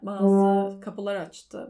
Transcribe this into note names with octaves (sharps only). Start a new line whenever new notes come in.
G3